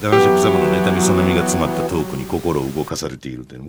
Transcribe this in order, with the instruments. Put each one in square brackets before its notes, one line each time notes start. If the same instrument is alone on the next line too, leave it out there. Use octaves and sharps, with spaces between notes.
[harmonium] E3 B3 [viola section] F#3 [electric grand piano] G4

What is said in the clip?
男爵様の妬みそのみが詰まったトークに心を動かされているという。